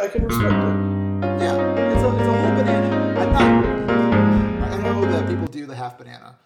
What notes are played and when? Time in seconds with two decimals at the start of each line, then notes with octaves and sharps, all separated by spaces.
0.18 C3
0.29 A#2
0.39 G#2
0.50 G2 C4 D#4
1.22 C#4 F4
1.40 C#4 F4
1.51 C#4
1.58 C4 D#4
1.77 A#3 C#4
1.94 G#2 G3 A#3
2.19 G3 A#3
2.33 A#3
2.43 G#3 C4
2.68 C#4 F4
2.91 C4 D#4
3.16 A#3 C#4
3.31 G#2
3.39 A#2 G#3 C4
3.63 C3 G#3 C4
3.88 A#2 G3 A#3
4.12 G#2 F3 G#3
4.37 F2
4.60 G2
4.84 G3 A#3
5.02 G#3 C4
5.20 G#3 C4